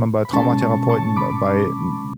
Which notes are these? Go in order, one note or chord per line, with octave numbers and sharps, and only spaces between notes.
B5
B2 G#3 C#4 A5 C#6
A5 C#6
A5 C#6
B5 D6